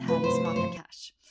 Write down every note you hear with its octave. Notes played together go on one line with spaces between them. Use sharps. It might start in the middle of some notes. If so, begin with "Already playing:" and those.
Already playing: C3 F3 A3
B4
C5
C5
C#5
C5